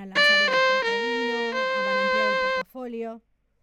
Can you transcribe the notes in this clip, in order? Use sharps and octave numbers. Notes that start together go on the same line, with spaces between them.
D5
C5
A#4
C5